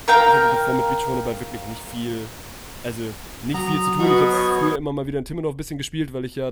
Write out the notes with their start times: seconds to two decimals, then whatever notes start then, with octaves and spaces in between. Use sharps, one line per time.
0.08 A#4 F5 G5 A#5
3.54 F#3 A#5 D#6
4.00 B2 F#4
4.32 C#5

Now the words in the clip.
Und ich hatte davor mit Beachvolleyball wirklich nicht viel also nicht viel zu tun. Ich habe es früher immer mal wieder in Timmendorf ein bisschen gespielt, weil ich ja